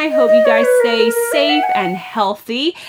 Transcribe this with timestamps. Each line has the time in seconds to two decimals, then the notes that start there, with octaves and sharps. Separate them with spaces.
0.11 D#5
0.27 D#5
0.45 C#5
0.63 B4
0.80 A#4
0.98 A#4
1.15 A#4
1.32 E5
1.49 F#5
1.63 G#5
1.68 F#5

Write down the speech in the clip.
I hope you guys stay safe and healthy